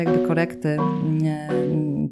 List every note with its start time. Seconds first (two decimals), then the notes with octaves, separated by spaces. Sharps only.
0.06 B3 F#4 C#5
0.78 D#3 F#3 B3
1.49 F#3 B3 F#4 B4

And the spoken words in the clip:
jakby korekty mm,